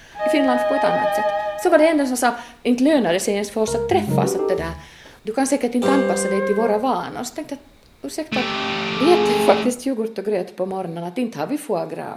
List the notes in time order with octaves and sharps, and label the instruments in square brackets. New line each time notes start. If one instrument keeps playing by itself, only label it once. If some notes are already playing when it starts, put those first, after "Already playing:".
[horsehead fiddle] D#5 G#5
[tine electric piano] C#2 A#4
G2 G#3
C#3 F#3 G#3 D#4 A#4
C#4 F#4 G4 B4
D#4 G4 A4
D2
[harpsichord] G2 G4 [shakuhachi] C5
[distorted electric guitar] A3 G4
[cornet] G#4